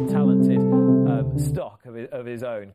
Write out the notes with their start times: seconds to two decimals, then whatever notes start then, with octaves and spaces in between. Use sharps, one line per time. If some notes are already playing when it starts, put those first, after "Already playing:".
Already playing: C3 A4
0.09 G3
0.24 C4
0.40 C3
0.56 A4
0.72 C4
0.88 C3
1.04 D3
1.20 D2
1.36 D3